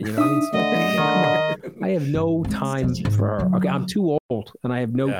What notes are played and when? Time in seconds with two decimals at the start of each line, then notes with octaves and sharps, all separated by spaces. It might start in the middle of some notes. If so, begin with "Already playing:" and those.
0.18 D4 D#4 E5 D#6
0.53 D3 A3 D#5
0.97 D3 D#3
2.15 G2
2.45 G#3 C4
2.83 E1 F3
3.05 G#2
3.39 D3 F#3